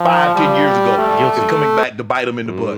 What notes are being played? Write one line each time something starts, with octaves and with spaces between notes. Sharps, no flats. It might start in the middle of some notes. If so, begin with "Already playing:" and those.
Already playing: F3
G3
A3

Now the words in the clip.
five, ten years ago Guilty. is coming back to bite them in the butt.